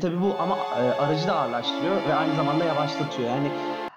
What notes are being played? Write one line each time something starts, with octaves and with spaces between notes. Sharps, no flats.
G#4 C#5 F#5 A5
C#4 E4 A4 D5 F5
A3 D4 F4 G#4 C5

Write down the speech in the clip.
tabi bu ama e, aracı da ağırlaştırıyor ve aynı zamanda yavaşlatıyor. Yani